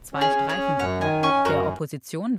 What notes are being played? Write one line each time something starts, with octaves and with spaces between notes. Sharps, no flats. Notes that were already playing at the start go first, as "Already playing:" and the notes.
C#4
G#4 C#5
C#4
G#4 C#5
C#4
F#2 C#5 F#5
D#3 D#5 G#5
C#4 G#5 C#6
F#2 F#4 A#4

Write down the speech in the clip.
zwei Streifenwagen. Der Opposition